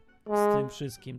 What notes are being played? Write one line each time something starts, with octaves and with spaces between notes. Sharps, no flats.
G#3